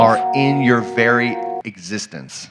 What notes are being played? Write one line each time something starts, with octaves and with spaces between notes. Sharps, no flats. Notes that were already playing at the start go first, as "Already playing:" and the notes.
Already playing: F#4
A#3
B2
B2
A#3
A#3
F4
F#3 F#4